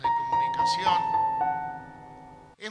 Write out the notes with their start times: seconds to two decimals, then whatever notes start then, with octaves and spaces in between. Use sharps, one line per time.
0.04 A#5
0.32 A#5
0.59 A#5
0.86 A5
1.14 A5
1.41 F#5